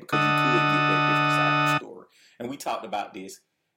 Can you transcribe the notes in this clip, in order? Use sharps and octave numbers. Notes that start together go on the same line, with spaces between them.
D3 D#5 F#5 A5 D#6 E6